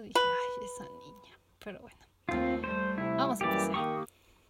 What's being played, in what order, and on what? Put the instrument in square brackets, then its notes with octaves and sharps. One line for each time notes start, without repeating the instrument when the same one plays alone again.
[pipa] B4
[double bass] D#2 A3 [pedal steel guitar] C4 F4
[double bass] G3 A3 [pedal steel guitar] C5
[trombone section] C3 [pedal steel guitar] E4
[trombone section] F#2 E3 A#3 [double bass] G3 [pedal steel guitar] G4 D5
[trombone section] D#3 G4 [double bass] A#3 [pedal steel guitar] C#6 D#6